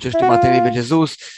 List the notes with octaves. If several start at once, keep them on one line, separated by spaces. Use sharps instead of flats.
E4
F#4
F4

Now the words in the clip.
שיש לי מרטינלי וג'זוס,